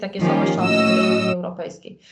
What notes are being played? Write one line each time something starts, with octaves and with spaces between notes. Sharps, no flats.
D#3 F3 A#3 C#4 G4
A2 C#4 F#4 D#5 E6